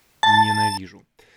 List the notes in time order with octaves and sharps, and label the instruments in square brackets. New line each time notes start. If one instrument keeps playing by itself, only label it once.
[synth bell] A5